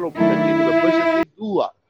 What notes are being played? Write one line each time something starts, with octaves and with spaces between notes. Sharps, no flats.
D#3 F#3 A3 D4 E4